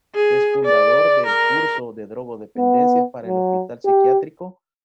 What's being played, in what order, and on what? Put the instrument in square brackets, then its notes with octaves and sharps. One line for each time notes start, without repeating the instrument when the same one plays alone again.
[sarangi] G#4
D5
A#4
[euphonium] B3
F#3
G4